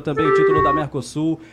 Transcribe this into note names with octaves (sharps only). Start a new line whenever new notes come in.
A4
G4
F#4